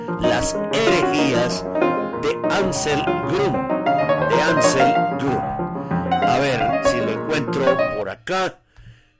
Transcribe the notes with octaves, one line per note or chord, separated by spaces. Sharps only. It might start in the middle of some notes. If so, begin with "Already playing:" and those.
Already playing: A#3
F3
F#2 D#4
C#4
G#3
C#3
F#2 F4
C#4 F#4
A#3 D#4
F3
F#2
F#2
D#4
C4 F4
G#3
A#2
A#2
F#3 D#4
C#3
C#2
C#2
F#3 F4
C#3
C#2
C4
F#3 D#4
C#3 F5
D#2 D#5
C#5
D#2 C5
F3 A#4
A#2 C5
D#5
A#1 C#5
A#3 F5
F3 F5
C#3
C#2
C#2
F3
C#3
F2
C4
F#5
G#3 F5
C#3
C#2
F5
C#4 D#5
C#4 C#5
G#3
A#2
A#2
F3
C3 C#5
D#5